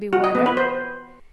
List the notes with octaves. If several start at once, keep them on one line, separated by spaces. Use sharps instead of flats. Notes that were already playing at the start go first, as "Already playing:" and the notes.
F#4
D#5
B3
B4
C5